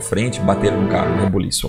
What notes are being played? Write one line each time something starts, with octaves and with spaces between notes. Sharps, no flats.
A#2 G3 B3 E4 A4